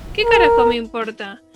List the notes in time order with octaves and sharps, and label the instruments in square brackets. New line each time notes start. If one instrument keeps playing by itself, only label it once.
[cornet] A#4